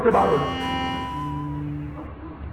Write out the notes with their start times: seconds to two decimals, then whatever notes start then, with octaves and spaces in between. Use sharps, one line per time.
0.12 F2 C4 C#6
0.61 D#1 B5
1.10 D3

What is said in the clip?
سے باہر ہو جاتے ہیں۔